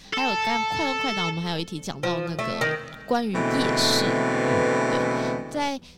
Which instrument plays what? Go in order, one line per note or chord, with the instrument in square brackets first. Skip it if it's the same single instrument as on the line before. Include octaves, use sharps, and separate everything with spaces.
[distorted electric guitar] A4 A5
[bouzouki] F3
A3
D#3
[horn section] B2 D3 E3 G#3 A3 C4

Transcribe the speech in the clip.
还有刚刚快问快答，我们还有一题讲到那个。关于夜市，嗯，对，在